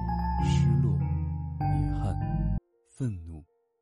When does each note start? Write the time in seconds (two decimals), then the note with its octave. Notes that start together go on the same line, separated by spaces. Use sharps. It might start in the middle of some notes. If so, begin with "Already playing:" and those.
Already playing: C2 A#2 F3 A5
0.08 G#5
0.19 G#5
0.24 A5
0.38 E2 C#3 F3 G#5
1.00 E2 C3 D#3
1.60 G#1 G2 D3 G5
2.21 G#1 G#2 E3